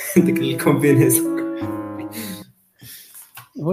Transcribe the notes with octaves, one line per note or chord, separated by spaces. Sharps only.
E3
E3
E4
C#4
G#2
G#2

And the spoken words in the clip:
ديك ال combinaison هو